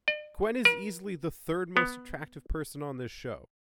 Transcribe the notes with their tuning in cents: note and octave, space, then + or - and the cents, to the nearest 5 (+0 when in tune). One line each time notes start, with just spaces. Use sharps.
D5 +45
A#4 +45
B3 +5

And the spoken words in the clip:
Gwen is easily the third most attractive person on this show.